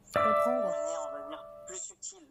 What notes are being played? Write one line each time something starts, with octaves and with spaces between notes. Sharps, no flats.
D5 E5 D6